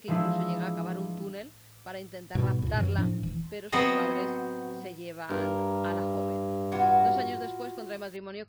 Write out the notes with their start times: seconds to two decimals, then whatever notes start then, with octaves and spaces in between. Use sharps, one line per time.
0.08 E3 F3 G#3 D4 E4
2.35 G#2 B2 G3
2.62 D2 A#2
2.77 F#2 E3 F#3
2.98 A2 F3 D4
3.23 E1 E3
3.72 F#3 B3 C4 C5 D#5
5.30 G2 A#4
6.72 E3 F4 F#4